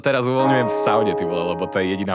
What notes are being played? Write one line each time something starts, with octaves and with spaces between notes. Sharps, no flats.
C#3 D#4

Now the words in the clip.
teraz uvoľňujem v saune, ty vole, lebo to je jediná